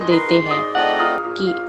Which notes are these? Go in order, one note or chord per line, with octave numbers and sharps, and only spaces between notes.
A#4 B4 C6
D5
A3 C4 A4 D5 D#5 F#5 A#5